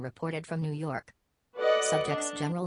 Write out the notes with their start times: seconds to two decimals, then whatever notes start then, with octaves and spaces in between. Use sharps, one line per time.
1.57 F#4 A4 B4 D5 D#5 F#5
2.03 D4